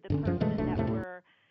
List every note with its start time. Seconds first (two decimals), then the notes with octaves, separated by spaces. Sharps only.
0.10 G2 D3 C#4
0.25 F#2 F3
0.40 B2 E3 G#3 A3
0.58 D#1 B1 A3 D4
0.75 E2 A2 C3 A3
0.87 A2